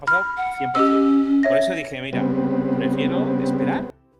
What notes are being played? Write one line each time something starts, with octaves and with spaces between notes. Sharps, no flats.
B5 F6
F#5
C#4 G4 D#5 E6
C#5 E5 A#6
C#3 G3 B3 C4